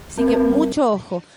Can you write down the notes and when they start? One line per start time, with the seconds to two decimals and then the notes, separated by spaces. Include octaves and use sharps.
0.18 C4 A#4
0.28 B4
0.34 C4 A#4
0.49 G3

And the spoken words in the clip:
Así que mucho ojo.